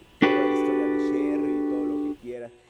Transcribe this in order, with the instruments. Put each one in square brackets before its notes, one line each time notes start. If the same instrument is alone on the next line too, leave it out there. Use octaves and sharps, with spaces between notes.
[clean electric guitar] D4 F#4 G4 A4 B4